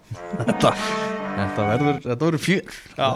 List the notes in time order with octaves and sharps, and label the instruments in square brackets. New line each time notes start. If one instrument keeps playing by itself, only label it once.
[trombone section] F2
[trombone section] C#3 B3 D#4 [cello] G3 D#5
[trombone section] A3
G2 D3
[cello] E2 F#5